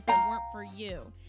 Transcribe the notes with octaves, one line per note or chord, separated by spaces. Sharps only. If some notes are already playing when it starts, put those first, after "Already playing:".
F5 G5 A#5